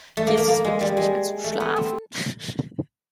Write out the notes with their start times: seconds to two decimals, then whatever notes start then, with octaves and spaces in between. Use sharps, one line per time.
0.17 A3
0.27 A#3
0.37 A#3
0.49 A#3
0.65 G#3
0.81 G3
0.97 G#3
1.44 A3
1.60 B3
1.76 C4